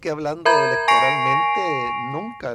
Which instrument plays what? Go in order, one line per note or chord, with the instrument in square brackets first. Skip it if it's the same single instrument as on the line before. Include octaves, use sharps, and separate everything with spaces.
[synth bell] A#4 E5 A#5 B5 G6 G#6
G#5 C#6 A#6 C7 D7 F7